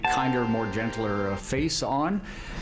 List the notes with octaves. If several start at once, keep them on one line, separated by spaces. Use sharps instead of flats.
A#3 G4 C5 F#5 A5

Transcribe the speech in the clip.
kinder, more gentler uh, face on.